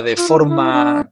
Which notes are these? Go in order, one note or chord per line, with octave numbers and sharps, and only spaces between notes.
F4
E4
D4
E4
D4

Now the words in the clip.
de forma